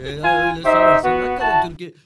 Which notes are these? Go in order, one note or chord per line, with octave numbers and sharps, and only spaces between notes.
F4 G#5
D#4 G4 C5 E5
B3 F#4
E4 F#4 A5